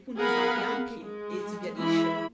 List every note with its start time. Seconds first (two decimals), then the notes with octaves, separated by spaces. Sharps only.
0.17 B3 G#4 A#4 F5 F#5 B5
1.01 G#3
1.77 E3 G#3 E4 E5 B5